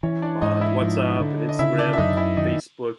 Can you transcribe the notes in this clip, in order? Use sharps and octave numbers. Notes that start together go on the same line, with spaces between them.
E3 C#4 C#5
D4 D5
G#2 D#4 D#5
E4 E5
F3
D3
D#5
C#3 E4 E5
D4 D5
E5
F#2 D#4 D#5
E4 E5
D#3 D#4 D#5